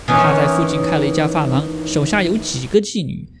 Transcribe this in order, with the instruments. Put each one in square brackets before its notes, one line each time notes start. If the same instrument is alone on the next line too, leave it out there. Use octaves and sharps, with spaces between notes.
[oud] D#3 E3 C#4